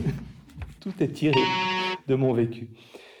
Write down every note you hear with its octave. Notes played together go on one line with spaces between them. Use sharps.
F#4 A#5